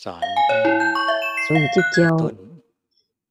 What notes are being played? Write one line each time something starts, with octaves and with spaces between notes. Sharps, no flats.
F5
G#5
C#5
E4
G6
C#6
E5
E7
C7
F5
F#6
G#6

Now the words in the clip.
所以就教